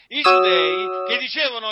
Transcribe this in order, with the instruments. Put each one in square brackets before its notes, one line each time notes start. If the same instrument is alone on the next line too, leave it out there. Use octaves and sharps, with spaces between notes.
[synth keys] F#4 C#5 D#6 E6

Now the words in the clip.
i giudei che dicevano